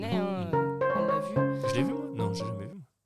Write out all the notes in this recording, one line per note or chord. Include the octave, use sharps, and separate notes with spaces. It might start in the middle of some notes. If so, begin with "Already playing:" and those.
Already playing: C#4
F#3
C#3 A#4
C5
C#5
G#3 C5
C#5
C#3 C5
C5
C#4
A#4
F3 A#4
C#5